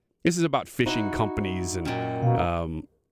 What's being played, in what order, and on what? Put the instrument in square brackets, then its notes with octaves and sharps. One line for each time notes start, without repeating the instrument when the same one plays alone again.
[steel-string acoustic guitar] D#4 E4 F#4
[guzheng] F#2 A#2 [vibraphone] D#5 G5
[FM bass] B2 [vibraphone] F5 A#5